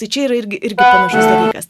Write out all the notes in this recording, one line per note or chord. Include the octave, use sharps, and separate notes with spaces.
B4 F#5
A3 A4 F#5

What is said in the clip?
Tai čia yra irgi, irgi panašus dalykas.